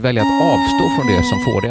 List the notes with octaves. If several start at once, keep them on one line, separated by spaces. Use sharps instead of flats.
C#4 A#5
B3 B5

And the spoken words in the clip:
välja att avstå från det som får dig